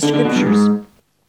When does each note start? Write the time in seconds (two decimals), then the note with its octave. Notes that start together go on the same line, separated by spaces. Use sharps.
0.03 D3
0.14 D3
0.25 B2
0.36 G2
0.47 G#2